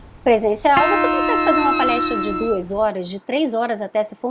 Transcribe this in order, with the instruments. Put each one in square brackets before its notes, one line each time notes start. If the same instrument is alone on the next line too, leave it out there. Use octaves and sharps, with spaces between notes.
[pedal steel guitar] D#4 F4 [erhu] E6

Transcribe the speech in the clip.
Presencial, você consegue fazer uma palestra de duas horas, de três horas até, se for